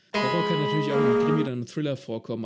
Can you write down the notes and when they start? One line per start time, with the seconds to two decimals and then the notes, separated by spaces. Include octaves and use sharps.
0.14 G#3 B5
0.90 A#3 G#4